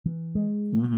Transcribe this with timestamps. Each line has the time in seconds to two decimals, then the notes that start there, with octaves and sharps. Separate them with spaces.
0.06 E3
0.35 G#3